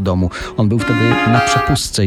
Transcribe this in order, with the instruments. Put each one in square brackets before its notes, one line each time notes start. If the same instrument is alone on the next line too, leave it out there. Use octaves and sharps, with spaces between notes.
[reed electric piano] C#4 D4 [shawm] F4
[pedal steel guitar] G#4 F5
[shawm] G4 [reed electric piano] G#5